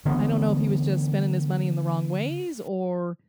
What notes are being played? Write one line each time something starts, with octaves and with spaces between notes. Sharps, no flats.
D3 E3 A3 B3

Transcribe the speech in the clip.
I don't know if he was just spending his money in the wrong ways or